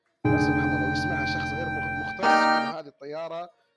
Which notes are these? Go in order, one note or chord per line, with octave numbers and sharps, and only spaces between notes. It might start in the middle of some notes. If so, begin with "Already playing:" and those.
F1 D3 G#4 G5
A#3 D#4 G4 A#4 D5 G5 F6